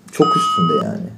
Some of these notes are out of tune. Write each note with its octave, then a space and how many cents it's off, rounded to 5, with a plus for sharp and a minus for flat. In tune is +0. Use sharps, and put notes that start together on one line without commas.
D#6 +25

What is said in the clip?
Çok üstünde yani.